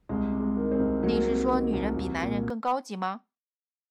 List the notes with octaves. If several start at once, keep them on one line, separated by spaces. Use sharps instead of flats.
C2 G#3
C3
G#3
D#3
G#3 C4
C2
C2 F#3 A#3
C3
D#3
C2
C2
A#2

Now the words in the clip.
你是说女人比男人更高级吗？